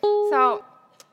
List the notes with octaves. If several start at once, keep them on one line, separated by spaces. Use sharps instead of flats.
G#4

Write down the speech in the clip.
So,